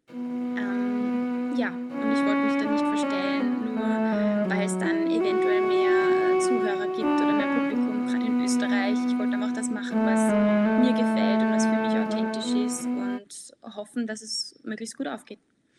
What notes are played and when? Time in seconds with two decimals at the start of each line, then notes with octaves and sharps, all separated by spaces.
0.13 B3
1.94 C#4
2.67 D4
3.03 C#4
3.40 B3
3.76 A3
4.12 G#3
4.49 F#3
4.84 E4
5.21 F#4
7.03 D4
7.38 C#4
7.75 B3
9.93 A3
10.29 G#3
10.65 A3
12.10 A3
12.47 B3
12.84 B3